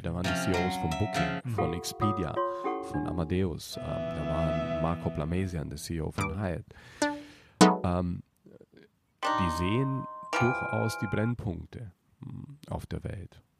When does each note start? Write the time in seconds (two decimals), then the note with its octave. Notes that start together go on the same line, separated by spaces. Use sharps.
0.24 C3 F3 C#4
0.54 F#3 C6
0.91 E5
1.14 C#3 F3 E5
1.58 F4 G4 A4 F5 F#5 C#6
2.01 F4 C#5 F#5 D6 D#6
2.36 F4 C#5 C6
2.64 C#4 E4 G4 A4 F#5 C#6
2.94 D4
3.74 E3 B3 E5
6.18 G2 D6
7.02 D4
7.61 F#3 G#3 B3 D#4 A4 E5
9.23 G3 D4 D#4 C6
10.33 E3 F3 G3 G#5 F6 D7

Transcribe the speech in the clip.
Da waren die CEOs von Booking, mhm. von Expedia, von Amadeus. Ähm, da waren Marco Blamesian, der CEO von Hyatt. Ähm, die sehen durchaus die Brennpunkte hm, auf der Welt.